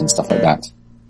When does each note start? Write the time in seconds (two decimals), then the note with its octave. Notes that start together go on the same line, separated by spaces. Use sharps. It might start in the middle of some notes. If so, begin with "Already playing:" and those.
Already playing: A#2 G3
0.30 A#2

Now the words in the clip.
and stuff like that.